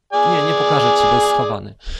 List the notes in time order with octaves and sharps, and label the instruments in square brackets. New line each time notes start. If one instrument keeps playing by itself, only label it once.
[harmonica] G#4 D5 G#5